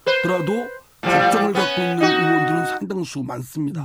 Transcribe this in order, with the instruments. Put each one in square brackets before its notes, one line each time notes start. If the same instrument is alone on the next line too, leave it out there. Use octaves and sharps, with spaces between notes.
[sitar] B4 C5
A2 F3 G3
B3 C#4 B4
D#4 F#4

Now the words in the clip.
더라도 걱정을 갖고 있는 의원들은 상당수 많습니다.